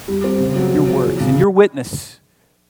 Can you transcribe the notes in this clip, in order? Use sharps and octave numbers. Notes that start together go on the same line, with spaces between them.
G3
C4
C#3
F#3
F3
G#3
E2
C#3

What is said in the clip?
in your works, in your witness?